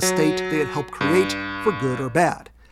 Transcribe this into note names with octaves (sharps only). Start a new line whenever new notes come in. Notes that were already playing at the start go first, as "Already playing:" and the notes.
F#3
G2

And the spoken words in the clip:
state they had helped create, for good or bad.